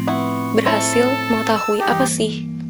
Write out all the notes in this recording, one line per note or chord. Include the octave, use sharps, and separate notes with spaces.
B3 E4 C#6
E4 A4 C5 C#5 A5
E6
D#4 G4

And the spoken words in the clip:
berhasil mengetahui apa sih